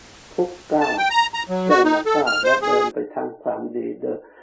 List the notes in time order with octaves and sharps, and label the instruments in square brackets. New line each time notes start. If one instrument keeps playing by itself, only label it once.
[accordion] A5
G5
A#5
A#5
F#3
F#4
D#4
A4
F6
C5
G#4